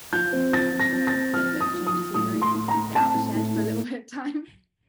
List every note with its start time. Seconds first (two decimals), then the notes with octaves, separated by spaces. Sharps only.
0.12 F3 G6
0.33 C4
0.53 F3 A6
0.73 C4
0.80 A#6
0.93 C4
1.07 A6
1.13 C4
1.34 F3 F6
1.53 D#4
1.61 D#6
1.74 F3
1.87 D#6
1.94 F3
2.14 A2 D#6
2.34 A2
2.42 C6
2.54 A2
2.68 A#5
2.74 A2
2.95 C4 A5
3.14 A2
3.35 A2
3.56 A2